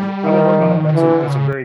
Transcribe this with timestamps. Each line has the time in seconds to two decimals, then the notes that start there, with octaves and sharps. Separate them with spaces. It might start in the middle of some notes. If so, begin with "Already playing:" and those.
Already playing: G3
0.25 D#3
0.59 F3
0.77 D#3
0.94 D3 E3
1.28 C#3